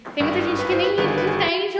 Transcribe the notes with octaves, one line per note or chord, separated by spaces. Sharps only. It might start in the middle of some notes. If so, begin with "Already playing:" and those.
G#1 G2 D#3
B4
C5
B4
G1 G2 D#3 B4
G#4
B4
G#4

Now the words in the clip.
Tem muita gente que nem entende